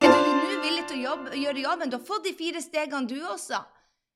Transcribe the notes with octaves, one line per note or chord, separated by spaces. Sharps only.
D4 F4 C5 A5